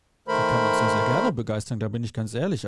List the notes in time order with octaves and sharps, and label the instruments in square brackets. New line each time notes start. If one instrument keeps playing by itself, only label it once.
[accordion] D#3 A3 A#4 C5 B5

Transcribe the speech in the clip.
Die kann uns sehr, sehr gerne begeistern, da bin ich ganz ehrlich.